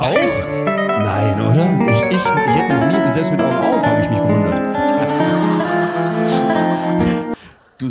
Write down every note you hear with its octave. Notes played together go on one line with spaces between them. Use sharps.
D5
D3 C#5
D3
G3 E5
D#5
B3 E5
D#5
C#4
E3
G3
A#3
D5
F#3 C#5
C5
F#3 A#4
A4
A#3 G#4
F#4
C#4 F4
E4
F#3 E4
F#3
A#3 E4
F4
C#4 E4
D#4
E3 D4
E3
G#3
C4
C#4 D4
D3
D4
F3 D#4
G#3
E4
E3 F4
E3
A3
C4
E4
F3 D#4
F3
A#3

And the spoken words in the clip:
auch? Nein, oder? Ich, ich, ich hätte es nie, selbst mit Augen auf, habe ich mich gewundert. Du